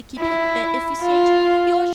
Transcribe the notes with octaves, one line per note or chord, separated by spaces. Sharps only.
E4
F4